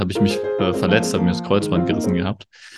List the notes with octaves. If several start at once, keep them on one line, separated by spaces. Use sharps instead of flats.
F4 A#4
G#4 C5
G#4 C5
F4 A#4
G#3 C4
F3 A#3
G#3 C4
F3 A#3
F3
D#3 G#3
C4 F4
A#3 D#4
G#3 C4